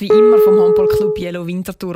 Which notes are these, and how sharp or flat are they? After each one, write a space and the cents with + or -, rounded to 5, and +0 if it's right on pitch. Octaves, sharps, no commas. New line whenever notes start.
G#4 +40